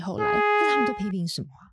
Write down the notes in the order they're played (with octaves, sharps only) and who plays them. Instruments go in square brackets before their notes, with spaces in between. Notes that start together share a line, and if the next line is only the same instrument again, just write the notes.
[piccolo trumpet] G#4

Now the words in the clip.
后来，那他们都批评什么啊？